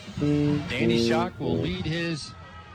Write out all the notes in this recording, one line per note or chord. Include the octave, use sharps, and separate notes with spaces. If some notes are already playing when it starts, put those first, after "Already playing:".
D3
A#2
E2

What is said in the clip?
Danny Shock will lead his